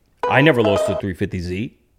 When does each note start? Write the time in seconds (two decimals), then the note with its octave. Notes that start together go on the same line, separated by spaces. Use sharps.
0.23 B4
0.65 E5
0.76 D#5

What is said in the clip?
I never lost to a 350Z,